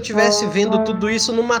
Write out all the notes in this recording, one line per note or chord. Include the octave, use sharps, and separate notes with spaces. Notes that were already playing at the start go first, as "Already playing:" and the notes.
G#3
A3